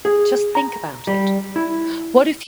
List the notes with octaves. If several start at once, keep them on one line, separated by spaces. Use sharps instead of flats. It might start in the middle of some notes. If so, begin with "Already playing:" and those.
G#4
A#5
G3
E4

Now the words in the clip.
just think about it. What if